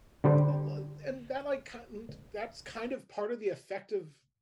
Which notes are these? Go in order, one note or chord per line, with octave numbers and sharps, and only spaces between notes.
D3 G3 C5